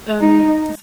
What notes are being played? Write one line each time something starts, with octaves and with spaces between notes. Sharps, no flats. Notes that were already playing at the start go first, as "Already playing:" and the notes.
D#4